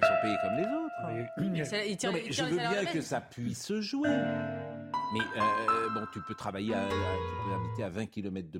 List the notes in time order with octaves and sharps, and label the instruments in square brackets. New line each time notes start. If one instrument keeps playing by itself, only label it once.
[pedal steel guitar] E5 F5
[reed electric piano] G#2 C4 G6 [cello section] D3 A#3 [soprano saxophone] D4 [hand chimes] E5 G#5
[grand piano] B5
G6
C6
E6
[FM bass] A#3 [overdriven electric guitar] B4
[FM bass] F#2 [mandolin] G#4 A#4 C#5
[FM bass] F2
A2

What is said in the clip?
Ils sont payés comme les autres. Mais- Non, mais je veux bien que ça puisse se jouer. Mais euh, bon, tu peux travailler, à, à- tu peux habiter à 20 km de